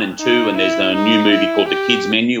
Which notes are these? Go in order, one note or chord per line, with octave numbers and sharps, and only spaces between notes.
D#4
E4
D#4
E4
G4